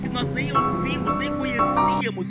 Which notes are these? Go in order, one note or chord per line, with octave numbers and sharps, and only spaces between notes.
E2
C#3
E2
E2 C#6 E6
F3
E2
D4 C#6 E6
D4
D4
D4 C#6 E6
A#5 D6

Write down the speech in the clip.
que nós nem ouvimos, nem conhecíamos.